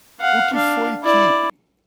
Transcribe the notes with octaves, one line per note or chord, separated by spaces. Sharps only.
F5 F#5
D4 F5
E4 D5